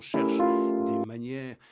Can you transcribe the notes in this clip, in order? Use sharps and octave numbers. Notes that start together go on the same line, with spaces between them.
A3 C#4 E4 G4 A#4
F4